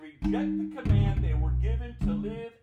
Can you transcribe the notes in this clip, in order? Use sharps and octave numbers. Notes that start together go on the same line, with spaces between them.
G3 D#4
F#1 G#2
B1
D3 G#3